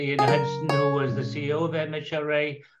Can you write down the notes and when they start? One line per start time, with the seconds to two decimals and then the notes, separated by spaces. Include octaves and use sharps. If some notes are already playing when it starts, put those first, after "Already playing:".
0.19 G#4
0.28 C#3 F#3 C#4 A#4
0.69 C#5
1.09 A#2 G#3 C#4